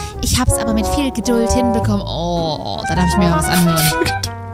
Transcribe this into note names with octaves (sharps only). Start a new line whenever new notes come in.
C#4
F#3
G3
G5
A#5
G#3
D#4
F#5
E5
F#5
B4
G5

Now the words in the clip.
Ich hab's aber mit viel Geduld hinbekommen. Oh, da darf ich mir mal was anhören.